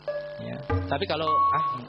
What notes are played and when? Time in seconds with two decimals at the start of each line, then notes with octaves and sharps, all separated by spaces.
0.08 D5
0.70 F#2
1.27 C#6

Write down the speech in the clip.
Ya. Tapi kalau ah